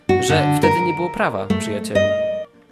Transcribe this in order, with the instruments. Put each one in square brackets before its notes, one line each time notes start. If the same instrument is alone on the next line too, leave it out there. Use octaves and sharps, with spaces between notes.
[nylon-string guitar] F#4
D3
A#4
A3
D#5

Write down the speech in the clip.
Że wtedy nie było prawa, przyjacielu.